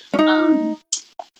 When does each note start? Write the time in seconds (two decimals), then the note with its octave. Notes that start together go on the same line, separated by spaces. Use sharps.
0.13 C#4
0.19 D#4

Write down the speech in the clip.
嗯，